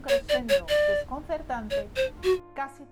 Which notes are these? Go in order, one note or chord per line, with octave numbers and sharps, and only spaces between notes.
C#5
D5
C#5
D5
C#5
C5
F#4